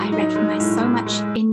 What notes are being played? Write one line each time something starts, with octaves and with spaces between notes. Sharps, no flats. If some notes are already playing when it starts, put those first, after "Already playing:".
Already playing: A2 F#3
D#4
G#3
A2
A2
G#3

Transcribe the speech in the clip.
I recognize so much in